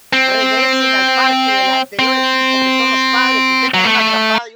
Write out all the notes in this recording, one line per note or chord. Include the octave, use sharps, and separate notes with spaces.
C4
C4
F#3
A3